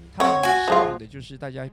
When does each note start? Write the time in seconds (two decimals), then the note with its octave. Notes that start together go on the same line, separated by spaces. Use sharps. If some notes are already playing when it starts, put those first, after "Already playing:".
0.20 C4 C#5 F#5
0.43 F#4 G#5
0.68 F3 G#3 F4